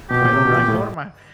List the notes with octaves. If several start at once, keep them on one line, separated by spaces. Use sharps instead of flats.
B2 G4
A#2
C3
B2
A#2
A2